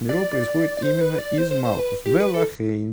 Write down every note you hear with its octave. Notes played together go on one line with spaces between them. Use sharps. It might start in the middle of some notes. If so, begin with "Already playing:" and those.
D5
D5
C5
B4
D5
C5
C5
C5
B4
G4
B4
A4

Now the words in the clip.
миров происходит именно из малхус. Велахейн